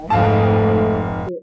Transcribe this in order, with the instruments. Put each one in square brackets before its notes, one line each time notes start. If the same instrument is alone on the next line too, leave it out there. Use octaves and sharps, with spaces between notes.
[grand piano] F1 F5 A5 [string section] G#2 [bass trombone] A3